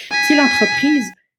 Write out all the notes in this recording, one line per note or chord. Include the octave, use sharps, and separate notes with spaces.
G#5 B6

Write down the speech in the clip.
si l'entreprise